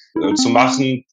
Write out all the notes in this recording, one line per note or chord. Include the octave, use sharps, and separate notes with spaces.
E4
D4
D#4
C4